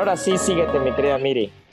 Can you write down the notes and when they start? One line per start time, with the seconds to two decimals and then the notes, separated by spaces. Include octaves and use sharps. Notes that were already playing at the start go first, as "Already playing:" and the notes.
Already playing: B2 A3 D#4 C#5
0.31 D#2 C#3 F#3 A3 D#5
0.68 C#5
0.98 D#5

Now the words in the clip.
ahora sí, síguete, mi querida Miri.